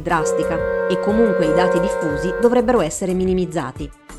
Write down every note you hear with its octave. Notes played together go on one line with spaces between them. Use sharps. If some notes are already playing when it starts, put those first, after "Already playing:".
F#3 A#4 C5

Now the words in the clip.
drastica e comunque i dati diffusi dovrebbero essere minimizzati